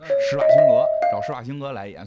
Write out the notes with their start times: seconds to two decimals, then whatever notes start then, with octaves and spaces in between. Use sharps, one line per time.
0.10 C#5
0.41 D#5
0.49 E5
0.58 D#5
1.02 F5